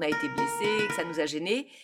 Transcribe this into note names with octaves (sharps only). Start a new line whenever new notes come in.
A#4
A#4
B4
B4
A#4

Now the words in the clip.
a été blessé, que ça nous a gêné,